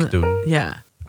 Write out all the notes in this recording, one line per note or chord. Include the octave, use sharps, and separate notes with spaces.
A#4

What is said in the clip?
Gek doen. Ja.